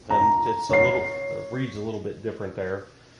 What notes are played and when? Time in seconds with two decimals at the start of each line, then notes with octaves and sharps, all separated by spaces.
0.10 A#5
0.70 C#5 C7